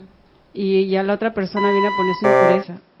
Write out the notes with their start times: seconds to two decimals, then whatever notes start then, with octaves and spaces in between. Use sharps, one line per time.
1.57 B5
2.24 C3 D5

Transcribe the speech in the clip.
Y ya la otra persona viene a poner su impureza,